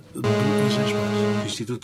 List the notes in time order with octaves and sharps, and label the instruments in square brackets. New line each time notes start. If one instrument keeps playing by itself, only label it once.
[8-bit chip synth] A2 G#3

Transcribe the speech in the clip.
do IGESPAR. Do Instituto